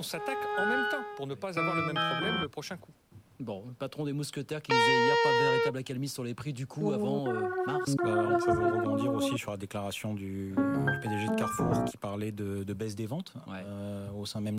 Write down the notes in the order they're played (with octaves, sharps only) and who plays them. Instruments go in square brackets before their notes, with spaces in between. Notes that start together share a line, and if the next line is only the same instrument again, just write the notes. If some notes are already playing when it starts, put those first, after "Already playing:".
[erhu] G#4
[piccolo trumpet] F#6
[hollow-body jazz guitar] E3 [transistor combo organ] E5 D6 [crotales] D7
[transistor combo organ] D#5 G#5 [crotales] E6 G6 G7
[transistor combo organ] F2 F#3
[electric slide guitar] A#4
[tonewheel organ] G#3
F#4
C#3
F4
C#4
[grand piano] C#4
C#2
G6
G#5
A3
D6
A1
B1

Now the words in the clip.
on s'attaque en même temps pour ne pas avoir le même problème le prochain coup. Bon, le patron des mousquetaires qui disait hier pas véritable accalmie sur les prix du coup avant euh, mars. Quoi. Bah, Voilà, on peut rebondir aussi sur la déclaration du, du PDG de Carrefour qui parlait de, de baisse des ventes euh, au sein même